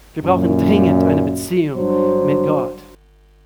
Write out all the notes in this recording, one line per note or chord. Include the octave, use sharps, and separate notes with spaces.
F#2 A#2
G2 F#3 D4 C5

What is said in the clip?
Wir brauchen dringend eine Beziehung mit Gott.